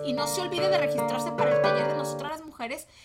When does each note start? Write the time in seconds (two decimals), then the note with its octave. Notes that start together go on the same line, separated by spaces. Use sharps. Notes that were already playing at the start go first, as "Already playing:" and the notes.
Already playing: D3
0.17 A#3
0.58 D3
0.98 A#3
1.38 D3 B4
1.51 C#5
1.64 G4 B4
1.79 A#3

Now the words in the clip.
Y no se olvide de registrarse para el taller de nosotras las mujeres